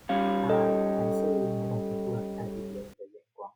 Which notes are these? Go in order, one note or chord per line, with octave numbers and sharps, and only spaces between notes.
G3 C#4 F5
A4 D#5 G5